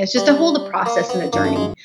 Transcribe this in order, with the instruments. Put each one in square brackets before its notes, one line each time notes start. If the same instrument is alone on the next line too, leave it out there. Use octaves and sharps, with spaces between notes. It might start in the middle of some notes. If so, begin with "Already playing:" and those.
[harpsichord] G3
A#3
B3
[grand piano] G2 D#3 F#3 [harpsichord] A#3
[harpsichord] A3
G#3